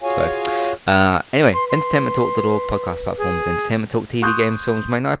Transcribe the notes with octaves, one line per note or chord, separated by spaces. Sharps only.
F4 F#4 G#4 C#5 F5 G#5
B4 C6
C6
G#4
C6 C#6 D#6 F#6 G6